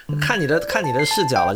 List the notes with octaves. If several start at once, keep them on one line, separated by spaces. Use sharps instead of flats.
D3
G#6
D5
C5
A5
C7
A5
G5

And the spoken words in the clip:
看你的看你的视角了。